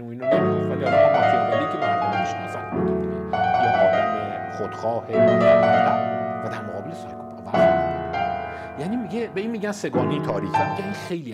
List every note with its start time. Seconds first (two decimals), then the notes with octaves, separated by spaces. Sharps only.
0.22 E5
0.31 G#2 D#3 F#3 A3 C#5 D#5
0.86 F5
0.92 D5 E5
1.14 F#5
1.22 D#5 F5
1.52 C#5 D#5
1.82 D#5 F5
2.01 G#5
2.12 F5 G5
2.72 E2 C#3 F#3 A3
3.33 F#5
3.44 G5
3.54 F#5
3.63 G5
3.74 E5 F#5
3.93 D#5 F5
5.13 A#2 F#3 A3 E5
5.28 D#5
5.40 D5 E5
5.63 F#5
5.73 D#5 F5
7.53 E2 C#3 F3 G#3 E5 F#5
8.13 F5 G5
9.94 F#2 D#3 G#3
10.54 G5 A5